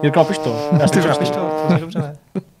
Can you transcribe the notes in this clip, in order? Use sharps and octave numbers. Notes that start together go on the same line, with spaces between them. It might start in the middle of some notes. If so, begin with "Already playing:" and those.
Already playing: D#3
D3
D#3
D3
D#3